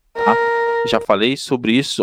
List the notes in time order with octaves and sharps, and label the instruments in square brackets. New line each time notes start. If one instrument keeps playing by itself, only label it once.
[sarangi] A#4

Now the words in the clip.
tá? Já falei sobre isso.